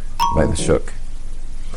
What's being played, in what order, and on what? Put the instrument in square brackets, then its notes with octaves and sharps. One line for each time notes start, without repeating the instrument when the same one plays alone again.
[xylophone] A#5 B5 C#6
[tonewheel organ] A2 E3 A3
D3 E3 F#3